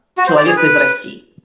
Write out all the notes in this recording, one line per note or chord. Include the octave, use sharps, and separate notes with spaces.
F#4
C5
D5
G#4
B4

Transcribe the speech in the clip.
человека из России.